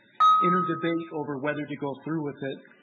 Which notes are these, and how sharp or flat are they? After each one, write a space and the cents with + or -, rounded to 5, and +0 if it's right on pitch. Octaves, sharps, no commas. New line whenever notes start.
D#6 +30